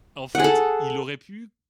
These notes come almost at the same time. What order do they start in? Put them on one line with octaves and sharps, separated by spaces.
F#5 G#4 A4